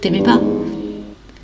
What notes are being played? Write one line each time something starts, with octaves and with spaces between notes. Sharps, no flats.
E2
G2
E2
G#2